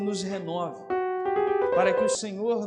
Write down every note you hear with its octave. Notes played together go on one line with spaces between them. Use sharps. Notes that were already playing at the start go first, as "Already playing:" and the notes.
Already playing: G4
F#4
G4
G#4
G4
B4
C5
B4
C5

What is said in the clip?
nos renove, para que o Senhor